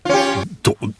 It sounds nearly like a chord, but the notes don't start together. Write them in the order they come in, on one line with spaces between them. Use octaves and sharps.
F4 C#4 G4